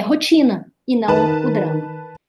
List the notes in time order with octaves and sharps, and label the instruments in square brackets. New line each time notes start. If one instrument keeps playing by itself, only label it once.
[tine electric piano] D#3 [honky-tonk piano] B4 A5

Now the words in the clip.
rotina e não o drama.